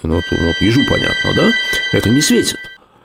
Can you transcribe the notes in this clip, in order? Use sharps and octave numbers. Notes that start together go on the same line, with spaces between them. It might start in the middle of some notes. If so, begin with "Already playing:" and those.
G6 B6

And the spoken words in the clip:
Ну, вот, ну, вот ежу понятно, да? Это не светит.